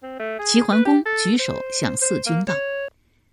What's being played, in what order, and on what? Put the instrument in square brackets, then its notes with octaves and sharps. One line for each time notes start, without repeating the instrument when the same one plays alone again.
[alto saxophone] C4
A3
G#4
B4
G4
A4
C5
C5
A#3
C#5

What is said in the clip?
齐桓公举手向四君道